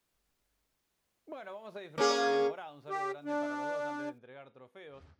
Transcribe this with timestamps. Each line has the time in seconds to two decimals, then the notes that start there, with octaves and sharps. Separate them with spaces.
1.98 A#3 C#4 G#4
2.90 G4
3.24 D4